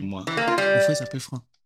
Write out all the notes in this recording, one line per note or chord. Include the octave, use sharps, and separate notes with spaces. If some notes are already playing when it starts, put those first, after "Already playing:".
E3
A#3
F4
G3